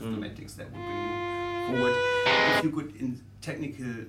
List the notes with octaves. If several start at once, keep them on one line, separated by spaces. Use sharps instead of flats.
F4
B4
C3 G#3